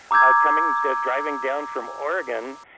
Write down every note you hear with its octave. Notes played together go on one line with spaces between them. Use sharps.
A#5 D6 E6 G6 G#6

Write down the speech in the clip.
uh, coming, uh, driving down from Oregon